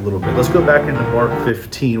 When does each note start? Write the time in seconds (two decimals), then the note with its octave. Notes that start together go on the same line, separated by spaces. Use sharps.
0.22 D2 C3 E3 G4
0.35 F4
0.47 G4
0.59 D2 D3 A4
0.95 C2 A#2 A#4
1.31 D3 G4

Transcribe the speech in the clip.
little bit. Let's go back into Mark 15.